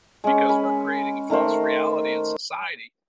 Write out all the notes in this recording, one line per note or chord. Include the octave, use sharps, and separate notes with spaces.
G#3 C#4
G#5 B5
D#3 A3 A#4 C5